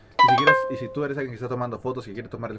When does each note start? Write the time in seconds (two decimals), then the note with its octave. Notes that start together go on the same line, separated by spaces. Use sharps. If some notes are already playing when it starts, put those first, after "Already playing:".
0.19 B5
0.28 G5
0.38 C#6
0.47 C5